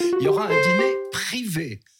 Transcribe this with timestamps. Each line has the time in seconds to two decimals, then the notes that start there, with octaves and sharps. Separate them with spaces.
0.00 F4
0.13 F#4
0.25 G4
0.37 G#4
0.50 A4 C5
0.79 G4